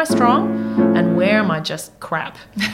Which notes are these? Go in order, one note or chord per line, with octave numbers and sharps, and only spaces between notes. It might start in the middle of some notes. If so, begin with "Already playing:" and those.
A2 F3 A3 C#4
A2 F3 A3 C#4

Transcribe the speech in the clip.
I strong? And where am I just crap?